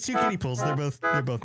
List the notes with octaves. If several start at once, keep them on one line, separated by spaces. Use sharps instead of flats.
B3 E4 A4
G#3 C4 F4
E4 G#4 B4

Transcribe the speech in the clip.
two kiddie pools. They're both they're both